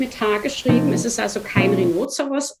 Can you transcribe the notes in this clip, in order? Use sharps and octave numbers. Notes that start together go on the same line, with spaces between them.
C3 F3 A#3 D#4
B2 F#3 A3 C#4 F4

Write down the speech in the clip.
mit H geschrieben. Es ist also kein Rhinoceros,